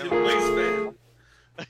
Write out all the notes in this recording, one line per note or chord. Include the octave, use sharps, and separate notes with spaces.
A3 F4 G#4 A#4